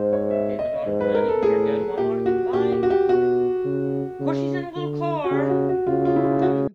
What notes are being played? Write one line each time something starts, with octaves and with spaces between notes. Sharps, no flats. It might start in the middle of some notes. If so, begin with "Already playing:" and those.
Already playing: G#2 C5
C#5
E5
D#5
G#2
B4
A#4
A4
A2 G#4
A#2 G4
F#4
A#2 G4
G4
F#4
G4
B2 F#4
C#3
C#3
D3
F#4
C#3 G4
F#4
F#4
C#3 F4
F4
E4
F4
F#4